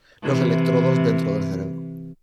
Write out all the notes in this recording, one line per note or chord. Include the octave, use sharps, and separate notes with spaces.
C3 E3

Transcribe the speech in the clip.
los electrodos dentro del cerebro.